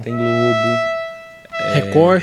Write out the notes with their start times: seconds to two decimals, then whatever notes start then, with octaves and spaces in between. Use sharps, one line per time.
0.10 E5
1.53 E5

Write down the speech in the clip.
Tem Globo. eh, Record?